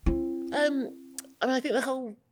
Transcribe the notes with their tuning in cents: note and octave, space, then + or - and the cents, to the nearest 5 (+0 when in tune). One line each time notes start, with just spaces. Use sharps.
C4 +30 E4 +40